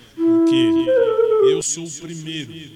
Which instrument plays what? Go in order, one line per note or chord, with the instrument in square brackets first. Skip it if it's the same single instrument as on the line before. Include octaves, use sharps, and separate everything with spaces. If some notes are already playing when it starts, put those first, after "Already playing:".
[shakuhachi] E4
C5
A#4
A4
A#4
A4
G4